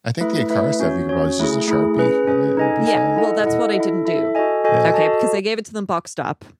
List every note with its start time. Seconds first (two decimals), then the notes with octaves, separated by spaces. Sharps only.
0.21 A3 E4 B4 E5
0.50 A3 E4 B4 E5
0.80 C#4 F#4 C#5
1.09 C#4 F#4 C#5
1.39 A3 E4 G#4
1.68 A3 E4 G#4
1.98 C#4 G#4 B4
2.27 C#4 G#4 B4
2.57 D#4 A4 D#5 G#5
2.87 D#4 A4 D#5 G#5
3.16 E4 A4 D#5 F#5
3.46 E4 A4 D#5 F#5
3.76 E4 A4 E5
4.06 E4 A4 E5
4.35 F#4 A4 D#5 G#5
4.64 F#4 A4 D#5 G#5
4.94 F#4 A4 D#5 A5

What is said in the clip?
I think the Aqara stuff, you could probably just use a Sharpie on it and it'd be yeah, fine. well, that's yeah. what I didn't do. Yeah. Okay, because I gave it to them boxed up,